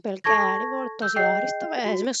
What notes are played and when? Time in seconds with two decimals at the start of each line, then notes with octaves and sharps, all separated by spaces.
0.24 A4 A5 C#6 G#6 A#6
1.02 E6 G6
1.16 G#4 D#5 G5 G6 C7
1.85 F#4